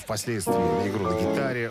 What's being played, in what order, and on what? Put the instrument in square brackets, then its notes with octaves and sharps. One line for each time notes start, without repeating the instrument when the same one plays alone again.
[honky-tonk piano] G2 B2 D4 [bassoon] A#3
[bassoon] A2 [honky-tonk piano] D6
[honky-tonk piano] F3 G#3 C#4